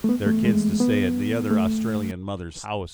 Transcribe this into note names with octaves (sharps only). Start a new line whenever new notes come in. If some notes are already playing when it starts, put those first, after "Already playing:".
A3
B3
A3
G#3
B3
A3